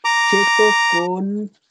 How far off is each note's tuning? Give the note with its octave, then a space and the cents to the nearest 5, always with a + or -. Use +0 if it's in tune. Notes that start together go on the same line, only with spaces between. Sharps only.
A#5 +0 D6 +0